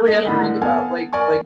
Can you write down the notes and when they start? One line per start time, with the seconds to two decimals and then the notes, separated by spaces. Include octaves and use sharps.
0.06 A4 D#5
0.25 A2 D3 D#3
0.61 B3 A4 F5 G#5
1.13 A#4 D5 G#5 C#6